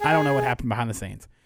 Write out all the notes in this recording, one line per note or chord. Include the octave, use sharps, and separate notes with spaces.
G#4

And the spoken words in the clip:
I don't know what happened behind the scenes.